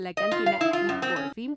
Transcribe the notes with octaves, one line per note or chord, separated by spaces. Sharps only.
D#5
F4
F5
E4
F4
F#2
C4
C#4